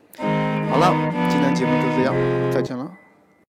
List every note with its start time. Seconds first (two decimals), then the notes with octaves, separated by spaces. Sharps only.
0.19 D#3 G#3 C4 D#4
0.66 D#3 B3 D#4
1.13 F3 B3 D4
1.60 D#3 B3 D#4
2.07 C3 F3 G#3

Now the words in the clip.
好了，今天节目就这样，再见了。